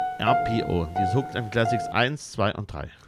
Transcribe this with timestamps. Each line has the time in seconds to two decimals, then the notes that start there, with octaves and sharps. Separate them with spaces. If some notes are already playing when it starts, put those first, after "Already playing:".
Already playing: F#5
0.27 F5
0.96 F#5
1.65 F5